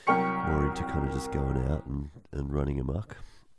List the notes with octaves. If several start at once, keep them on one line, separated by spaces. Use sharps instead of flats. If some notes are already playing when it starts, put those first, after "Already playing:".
C2 F#3 A#4 G5 C#6 C#7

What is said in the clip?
more into kind of just going out and and running amok.